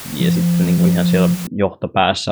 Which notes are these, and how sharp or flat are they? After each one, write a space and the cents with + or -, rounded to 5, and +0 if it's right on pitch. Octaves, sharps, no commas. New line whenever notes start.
F3 -20
F3 +5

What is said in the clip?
ja sitten niin kuin ihan siellä johtopäässä